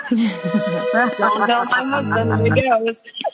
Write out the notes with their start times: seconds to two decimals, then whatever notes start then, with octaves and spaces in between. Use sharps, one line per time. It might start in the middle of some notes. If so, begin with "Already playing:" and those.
0.22 B4 D#5
0.92 B5
1.26 G#5
1.57 E6 F6
1.87 G#2 D#3